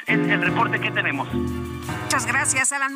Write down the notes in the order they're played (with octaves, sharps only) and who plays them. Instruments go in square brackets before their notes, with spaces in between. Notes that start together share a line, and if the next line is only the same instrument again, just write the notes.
[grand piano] D3 F3 [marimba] E3 B3 D4 G#4
[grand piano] D3 F3
B2 D3
[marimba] E2 C3 G#3 B3 F4
[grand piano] G#2 B2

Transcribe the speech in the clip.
Es el reporte que tenemos. Muchas gracias, Alan.